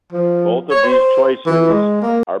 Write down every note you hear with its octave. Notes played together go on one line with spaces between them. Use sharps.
F3
C#5
C5
E3
G#3
A#3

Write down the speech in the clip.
Both of these choices are